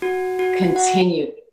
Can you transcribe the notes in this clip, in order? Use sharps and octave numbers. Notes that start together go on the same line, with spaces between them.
F#4
F#4
F#5